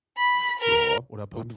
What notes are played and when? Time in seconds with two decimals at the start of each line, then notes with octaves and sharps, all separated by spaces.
0.17 B5
0.59 A#4